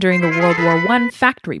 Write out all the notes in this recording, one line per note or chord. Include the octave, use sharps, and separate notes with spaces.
C5
E4
F4
G#4
A4
B4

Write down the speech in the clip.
during the World War I factory